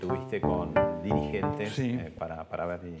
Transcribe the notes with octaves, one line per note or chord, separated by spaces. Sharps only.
C3
D2
G3 D4 D5
D2
D3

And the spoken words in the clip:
tuviste con dirigentes eh, para, para, ver.